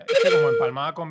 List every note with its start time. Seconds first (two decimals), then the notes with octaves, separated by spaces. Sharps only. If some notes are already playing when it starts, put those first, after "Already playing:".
0.09 A#4
0.14 C#5
0.19 A#4
0.25 C#5
0.30 A#4